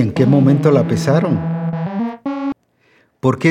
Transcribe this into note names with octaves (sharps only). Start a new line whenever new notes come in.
E3
G#3
G3
E3
D#3
E3
E3
G3
A#3
C#4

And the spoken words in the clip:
en qué momento la pesaron? Porque